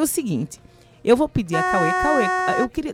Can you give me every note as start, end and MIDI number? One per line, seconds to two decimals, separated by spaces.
1.53 2.64 66